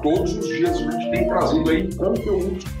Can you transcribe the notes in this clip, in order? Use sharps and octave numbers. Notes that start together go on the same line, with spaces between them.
E3
E4
A#4
A6
F5
A#3
F5
D5
D#5
A#5
B3
C4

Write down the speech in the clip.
Todos os dias a gente tem trazido aí conteúdos